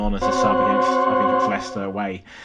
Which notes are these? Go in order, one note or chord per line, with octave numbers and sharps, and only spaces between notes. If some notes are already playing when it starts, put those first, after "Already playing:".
C4 F#4 C5 C#5 F#5